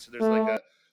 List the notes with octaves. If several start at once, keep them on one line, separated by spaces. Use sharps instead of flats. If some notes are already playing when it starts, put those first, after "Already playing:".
A3